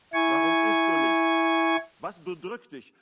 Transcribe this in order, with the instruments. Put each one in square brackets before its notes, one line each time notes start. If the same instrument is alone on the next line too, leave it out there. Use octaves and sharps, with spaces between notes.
[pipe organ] E4 G#5 C#6